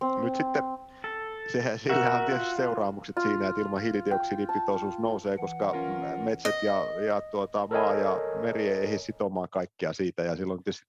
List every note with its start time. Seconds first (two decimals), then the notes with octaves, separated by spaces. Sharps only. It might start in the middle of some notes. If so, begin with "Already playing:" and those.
0.01 C4
1.04 A4
1.89 F#4 A#4 E5
2.29 F4
3.17 F4
4.11 G5
4.49 A5
5.37 E3 F#5
5.73 C#4 F4 A#4
6.45 D#5
7.71 A4 A#4 C#5 D#5 G#5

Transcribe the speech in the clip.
Nyt sitten se, sillä on tietysti seuraamukset siinä, että ilman hiilidioksidipitoisuus nousee, koska metsät ja, ja tuota, maa ja meri ei ehdi sitomaan kaikkea siitä, ja silloin tietysti